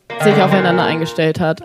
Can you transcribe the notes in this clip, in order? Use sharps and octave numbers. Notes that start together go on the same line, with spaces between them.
A#3
D#3
D3
C4
A#2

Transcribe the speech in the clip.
sich aufeinander eingestellt hat.